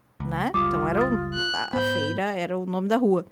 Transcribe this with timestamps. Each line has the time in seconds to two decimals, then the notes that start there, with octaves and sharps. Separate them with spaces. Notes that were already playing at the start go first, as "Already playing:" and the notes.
0.20 C#2
0.54 F#1 C#2 G3 F4 D6 D#6
0.97 D#6 A6
1.34 F#6
1.73 G#2 B3 C5 B5 G6